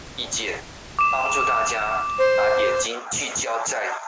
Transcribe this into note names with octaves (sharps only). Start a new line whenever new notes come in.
D6 E7
C5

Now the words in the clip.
意见，帮助大家把眼睛聚焦在